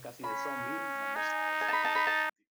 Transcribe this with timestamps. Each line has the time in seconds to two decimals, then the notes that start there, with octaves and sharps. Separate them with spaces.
0.24 C#4 B5
1.16 D#4 G#5
1.61 G#5
1.68 A5
1.73 B5
1.85 A5
1.95 B5
2.07 A5